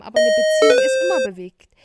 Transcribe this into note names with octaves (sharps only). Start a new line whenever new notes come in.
D#5
A4
B4
C5